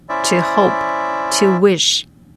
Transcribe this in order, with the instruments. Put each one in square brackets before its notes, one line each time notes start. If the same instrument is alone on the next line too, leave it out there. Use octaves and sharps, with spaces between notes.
[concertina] C#4 E4 C5 D5 E5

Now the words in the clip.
to hope, to wish.